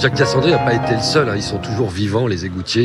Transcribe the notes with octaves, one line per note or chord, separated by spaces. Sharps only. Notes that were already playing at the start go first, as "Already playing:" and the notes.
Already playing: C#2
C#2
A#4 C#5
C#2
F5 G#5
C3
G1 D#5 G5
F3
G1
F3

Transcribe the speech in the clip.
Jacques Cassandri n'a pas été le seul. Hein. Ils sont toujours vivants, les égoutiers.